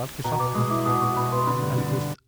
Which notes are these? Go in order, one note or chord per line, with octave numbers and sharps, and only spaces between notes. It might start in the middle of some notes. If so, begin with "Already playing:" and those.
B2 A#5
B3 D6
G#3 D#6
E4 D6
B2 D#6
B2 C#6
B2 B5
B3 C6
D3 B5
G2
D3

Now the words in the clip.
algjör sátt um þetta. En þú veist